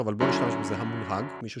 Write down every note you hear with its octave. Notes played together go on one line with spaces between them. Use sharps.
F#2 D3 F#3 C#4 E4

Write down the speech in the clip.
אבל בואו נשתמש בזה המונהג, מישהו